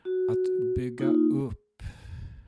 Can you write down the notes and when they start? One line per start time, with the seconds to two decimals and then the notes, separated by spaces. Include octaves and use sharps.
0.05 F#4
0.98 A#3 D#4 F4